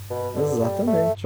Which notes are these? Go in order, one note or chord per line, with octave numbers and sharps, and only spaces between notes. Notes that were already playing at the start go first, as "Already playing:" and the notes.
B2
D3
G3
A3